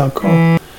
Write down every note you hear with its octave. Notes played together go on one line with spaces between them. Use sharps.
E3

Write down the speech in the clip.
encore,